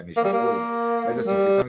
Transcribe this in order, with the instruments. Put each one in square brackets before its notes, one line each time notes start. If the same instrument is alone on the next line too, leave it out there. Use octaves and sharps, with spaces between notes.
[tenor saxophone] A#3
G3
A#3
G3